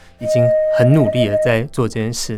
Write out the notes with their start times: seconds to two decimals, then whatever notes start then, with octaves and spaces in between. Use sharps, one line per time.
0.20 D#5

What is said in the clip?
已经很努力的在做这件事。